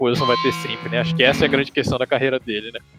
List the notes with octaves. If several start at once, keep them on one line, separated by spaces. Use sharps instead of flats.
E3 C6
D#2 C#3